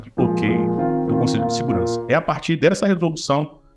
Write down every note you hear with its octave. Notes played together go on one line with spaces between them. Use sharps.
A#2 F3 G#3
A#2 F3 G#3
D#3 C4 F4
D#3 C4 F4
A#2 A#3 F4
A#2 A#3 F4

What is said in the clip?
de bloqueio do Conselho de Segurança. É a partir dessa resolução